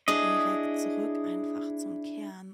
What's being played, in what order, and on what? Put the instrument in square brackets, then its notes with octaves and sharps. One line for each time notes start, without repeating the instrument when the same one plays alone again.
[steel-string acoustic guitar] D4 E4 G#4 [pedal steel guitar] D#5